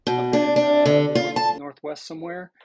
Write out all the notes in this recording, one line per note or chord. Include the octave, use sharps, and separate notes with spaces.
B2
D4
D4
D3
F4
A5